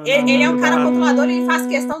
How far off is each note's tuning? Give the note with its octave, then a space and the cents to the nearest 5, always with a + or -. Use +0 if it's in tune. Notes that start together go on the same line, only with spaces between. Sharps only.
B3 +10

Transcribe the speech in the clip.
Ele, na- ele é um cara dardo. controlador e ele faz questão